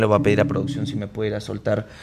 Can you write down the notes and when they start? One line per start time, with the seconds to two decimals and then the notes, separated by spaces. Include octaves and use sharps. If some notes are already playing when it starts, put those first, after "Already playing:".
0.17 C3 E3 C#4 D4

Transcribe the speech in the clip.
Le voy a pedir a producción si me puede ir a soltar